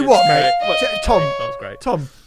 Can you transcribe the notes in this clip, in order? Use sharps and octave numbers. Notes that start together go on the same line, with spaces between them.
F5
D#5
C#5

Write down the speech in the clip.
It's what, great. mate? Well, T- Tom, that was great. Tom,